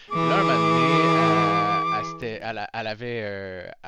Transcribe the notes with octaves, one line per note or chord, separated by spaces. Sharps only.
E3 G#4 D6